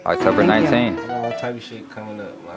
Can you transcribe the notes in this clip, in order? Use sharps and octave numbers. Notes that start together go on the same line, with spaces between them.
F#4
E2 B2 E4
D4
C#4
D4
E4
E4
E4
A#4
F#5
D5
E5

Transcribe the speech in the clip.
october 19th I got all type of shit coming up, man.